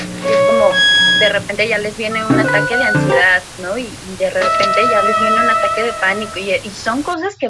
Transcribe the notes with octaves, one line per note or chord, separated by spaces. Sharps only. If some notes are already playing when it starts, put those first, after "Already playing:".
C#5
G#6
E6
C3 C#4 D#4 F#4
D3 B4 C5 B5 F#6
F#5 F#6
F2 D3 C5
G4 B4 A#5
D#5 E5